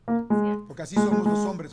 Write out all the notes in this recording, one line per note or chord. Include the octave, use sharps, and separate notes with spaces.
A#3
G#3
G#3
G#3
G#3